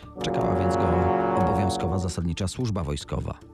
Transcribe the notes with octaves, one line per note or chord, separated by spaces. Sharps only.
A#2 C#3 F#3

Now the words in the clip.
Czekała więc go obowiązkowa zasadnicza służba wojskowa.